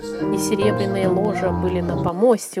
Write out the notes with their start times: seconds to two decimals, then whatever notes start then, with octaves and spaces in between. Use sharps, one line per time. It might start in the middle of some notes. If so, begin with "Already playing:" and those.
Already playing: G#2 A#4
0.19 D#3 G3
0.61 A#2 C5
1.03 F3
1.46 F2
1.88 C#3 E3 G3